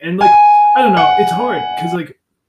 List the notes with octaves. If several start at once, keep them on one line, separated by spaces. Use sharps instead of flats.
G#5
F#5